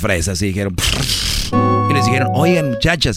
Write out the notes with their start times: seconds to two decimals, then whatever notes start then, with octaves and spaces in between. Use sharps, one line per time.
1.53 G#2 F#3 B3 C4 C#6
1.87 F#3 F#5
2.40 C#5